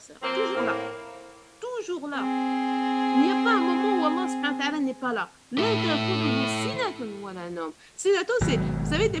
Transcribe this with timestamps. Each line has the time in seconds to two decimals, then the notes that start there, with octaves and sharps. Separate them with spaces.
0.22 F3 A#3 C4
0.55 A2 A#3
2.15 C4 G#4
5.58 A3 E4
8.41 G#1 B2 F#3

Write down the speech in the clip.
sœurs, toujours là. Toujours là. Il n'y a pas un moment où Allah subhanahu wa ta'ala n'est pas là. Sinatun, c'est, vous savez, des